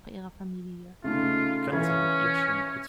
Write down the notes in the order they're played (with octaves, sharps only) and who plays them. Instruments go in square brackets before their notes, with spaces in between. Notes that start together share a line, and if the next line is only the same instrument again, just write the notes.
[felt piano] C#3 A3 D#4 [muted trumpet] F4
[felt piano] E3 F5 G#6 [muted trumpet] C#4